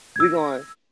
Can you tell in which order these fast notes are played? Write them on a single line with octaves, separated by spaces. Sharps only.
G#6 E6 A#6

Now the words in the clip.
we're going to